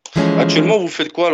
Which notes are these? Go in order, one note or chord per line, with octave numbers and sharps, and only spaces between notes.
E3 F3 G#3 A3 C#4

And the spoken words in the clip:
Actuellement, vous faites quoi?